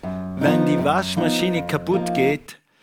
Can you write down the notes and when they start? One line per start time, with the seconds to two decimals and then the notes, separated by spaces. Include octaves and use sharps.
0.03 F#2
0.41 F3 B3 D#4
0.78 F#2
1.16 F3 B3 D#4
1.55 F2
1.91 F3 A#3 D#4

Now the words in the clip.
wenn die Waschmaschine kaputt geht,